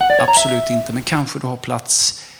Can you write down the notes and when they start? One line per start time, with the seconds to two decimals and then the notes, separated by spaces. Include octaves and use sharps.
0.01 F#5
0.10 D5
0.19 C#5
0.28 A#5
0.37 E5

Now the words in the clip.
Absolut inte, men kanske du har plats